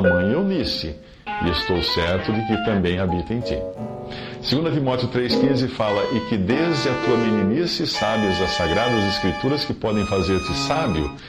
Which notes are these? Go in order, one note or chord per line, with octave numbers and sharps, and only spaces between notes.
C5
G#3
D4
A4
A#4
B4
C5
D#3
G5
F5
G2
G#5
F#2
D2 G2 B2 G3 G#3
C4 D4 G4 G#4 A#4 B4
B4
D2 D4 E4 G5
F4 G4 A4
D5 G#5
D#6
C#3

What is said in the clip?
mãe Eunice, e estou certo de que também habita em ti. 2 Timóteo 3,15 fala: E que desde a tua meninice sabes as sagradas escrituras que podem fazer-te sábio